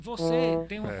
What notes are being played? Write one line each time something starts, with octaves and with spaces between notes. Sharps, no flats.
E3